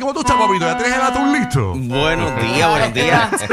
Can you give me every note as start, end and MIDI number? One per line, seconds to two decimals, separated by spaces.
0.24 0.50 59
0.24 0.56 83
0.60 1.51 59
0.60 1.55 78
1.89 2.61 48
1.89 2.56 72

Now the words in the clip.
¿Cómo tú estás, papito? ¿Ya tienes el atún listo? Buenos días, buenos días.